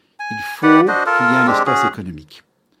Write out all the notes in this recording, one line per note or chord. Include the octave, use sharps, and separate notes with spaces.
G#5
G4 B4 D5 F#5
D4 F#4 C5 D#5
F4 A4 A#4
G#3 C4 D4 G4
C#4 F#4 G#4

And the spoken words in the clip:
il faut qu'il y ait un espace économique.